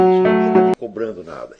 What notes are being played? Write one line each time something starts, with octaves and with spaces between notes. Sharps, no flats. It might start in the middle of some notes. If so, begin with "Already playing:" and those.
Already playing: F#3
A3
F#3